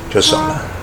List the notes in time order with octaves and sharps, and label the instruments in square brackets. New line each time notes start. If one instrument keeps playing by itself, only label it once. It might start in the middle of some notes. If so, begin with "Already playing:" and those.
[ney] D#4